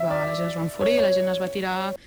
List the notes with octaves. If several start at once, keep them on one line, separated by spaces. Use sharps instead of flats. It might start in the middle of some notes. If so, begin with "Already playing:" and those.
Already playing: E5
D5
C#5
C#5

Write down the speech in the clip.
va, la gent es va enfurir la gent es va tirar,